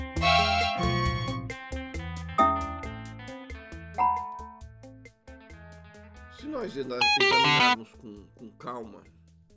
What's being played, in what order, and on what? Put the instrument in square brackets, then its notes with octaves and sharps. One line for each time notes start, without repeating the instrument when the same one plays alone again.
[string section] E5 F5 G5 C#6 E6 F6
B1 F3 C#6
[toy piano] C#4 E4 E5 G5 D#6
F#5 A#5 B5
[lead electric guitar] G#5
G4
A#4
D3
B3